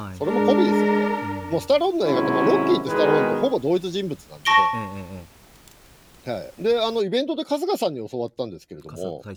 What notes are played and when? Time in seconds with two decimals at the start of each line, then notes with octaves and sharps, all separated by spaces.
0.24 G#3 D4 A#4
2.04 G#2 C3 D#3 F#3 C#4 E4
2.87 E2 B2 D#3 G#3 G#4 B4
4.45 A5 C#6 A#6 D7 G7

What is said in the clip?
はい。それも込みですよね。もうスタローンの映画って、まあ、ロッキーってスタローンってほぼ同一人物なんで、えええはい。で、あの、イベントで春日さんに教わったんですけれども、